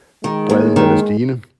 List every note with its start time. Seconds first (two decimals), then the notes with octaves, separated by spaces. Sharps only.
0.24 D#3 G#3
0.50 D#2
0.76 D#3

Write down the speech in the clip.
Breden, den er stigende,